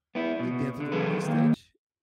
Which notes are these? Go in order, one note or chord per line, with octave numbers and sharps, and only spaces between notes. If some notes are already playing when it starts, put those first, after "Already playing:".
B3 E4
B2
D3
E3 F#3 G#4 A4 B4
D#3 A#3